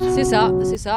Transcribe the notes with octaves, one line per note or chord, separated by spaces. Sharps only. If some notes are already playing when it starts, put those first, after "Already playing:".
Already playing: B2 F#4
C#2
F#3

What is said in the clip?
C'est ça, c'est ça.